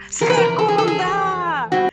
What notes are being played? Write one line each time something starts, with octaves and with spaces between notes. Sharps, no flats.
E2 C3 F3 A#4
B4
A#4
A4
G#4
A4
G#4
B2 G3 C4 F#4